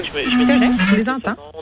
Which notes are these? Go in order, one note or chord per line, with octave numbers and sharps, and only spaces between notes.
C4
B3
F#3
G3